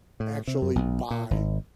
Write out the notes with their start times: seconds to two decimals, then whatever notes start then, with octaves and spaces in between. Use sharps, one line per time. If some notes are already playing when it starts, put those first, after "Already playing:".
0.20 A2
0.47 C3
0.62 F#2
0.75 B1
1.11 A#2
1.31 G#1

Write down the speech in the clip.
actually buy